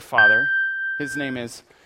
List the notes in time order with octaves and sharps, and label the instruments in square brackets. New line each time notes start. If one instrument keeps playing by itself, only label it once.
[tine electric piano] G6